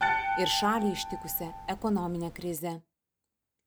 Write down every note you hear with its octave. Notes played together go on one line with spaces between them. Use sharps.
G5 A5 F#6 A6 C#7